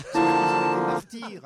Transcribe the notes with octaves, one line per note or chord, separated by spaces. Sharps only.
D3 F3 A#3 E4 A5